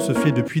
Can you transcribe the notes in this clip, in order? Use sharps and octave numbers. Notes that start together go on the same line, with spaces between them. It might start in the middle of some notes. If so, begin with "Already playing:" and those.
Already playing: B3 E4 A#4 C#5
A#3 C#4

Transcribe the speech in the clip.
se fait depuis